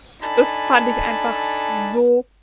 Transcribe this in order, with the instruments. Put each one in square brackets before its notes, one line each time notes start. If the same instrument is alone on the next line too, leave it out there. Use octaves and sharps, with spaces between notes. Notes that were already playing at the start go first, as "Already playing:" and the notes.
[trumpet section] D4 D#4 A4 G#5 A5 B5